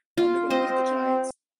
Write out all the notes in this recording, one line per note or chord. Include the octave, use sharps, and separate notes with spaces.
F4
C4 C5 D#5